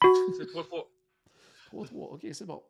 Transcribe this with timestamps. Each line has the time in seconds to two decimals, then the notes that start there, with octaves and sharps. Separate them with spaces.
0.02 F#4 B5